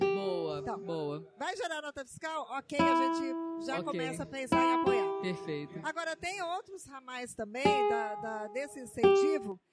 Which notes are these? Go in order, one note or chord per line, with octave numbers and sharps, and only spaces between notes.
G4
E4
E4
G4
G#4
G4